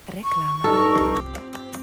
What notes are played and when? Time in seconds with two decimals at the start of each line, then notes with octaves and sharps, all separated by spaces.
0.24 C#6
0.64 G2 D#4 A4 A#4